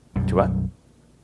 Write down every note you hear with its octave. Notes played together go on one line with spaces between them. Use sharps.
B1 F#2 G3